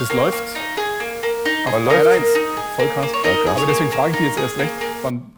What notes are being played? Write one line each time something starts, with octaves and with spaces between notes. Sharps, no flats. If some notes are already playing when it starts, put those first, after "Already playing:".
Already playing: C#5 F5
A#3
A#3
D#4
G#4
A#3
A#3
D#4
G#4
A#3 A#4 D#5
A#3
D#4
G#4
A#3
A#3
C#5
D#4 A#4 D#5
G#4
C#5
A#3
A#3
D#4
G#4
A#3
A#3